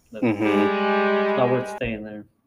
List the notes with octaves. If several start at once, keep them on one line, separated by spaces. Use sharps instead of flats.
G3 G#3